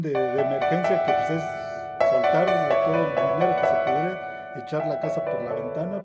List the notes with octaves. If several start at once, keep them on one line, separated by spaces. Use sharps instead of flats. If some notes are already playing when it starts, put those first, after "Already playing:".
D5 F#5
E5 G5
D5 F#5
E5 G5
D5 F#5
C#5 E5
D5 F#5
D5 F#5
C#5 E5
B4 D5
C#5 E5
D5 F#5
F#5
C#5 E5
D5 F#5
E5 G5
C#5 E5
B4 D5
A4 C#5